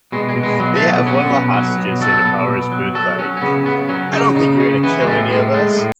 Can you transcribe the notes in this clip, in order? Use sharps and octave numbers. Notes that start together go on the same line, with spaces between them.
B2 G#3
G#3
B2
G#3
F#3
A3
B2
F#3 C#4
B2
F#3
B2
F#3 A4
B2
B2
F#3
F#3 A4
F#3 C#4
C#4
C#3 B3
C#3 B3
F#3 C#4
C#3 D#4
C#3 D#4
C#3 C#4
E3 B3
G#3
A2 A3
A2 G#3
G#3 A3
A2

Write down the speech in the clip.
they have one of the hostages say to Powers Boothe, like, "I don't think you're gonna kill any of us.